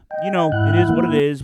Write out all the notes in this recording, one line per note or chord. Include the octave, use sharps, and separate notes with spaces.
D#5 G5
G#2 E4 F#5 F#6
A#3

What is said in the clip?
you know, it is what it is.